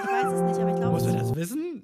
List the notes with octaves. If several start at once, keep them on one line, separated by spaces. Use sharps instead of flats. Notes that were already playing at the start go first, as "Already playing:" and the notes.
Already playing: G4 G5
F3
F3
A#2
A#2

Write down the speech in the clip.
Ich weiß es nicht, aber ich glaube, Muss man das wissen?